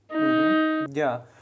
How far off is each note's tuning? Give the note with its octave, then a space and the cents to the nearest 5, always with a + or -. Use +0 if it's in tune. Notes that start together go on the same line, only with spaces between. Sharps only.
D#4 +15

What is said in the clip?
Mm -hmm. Jā,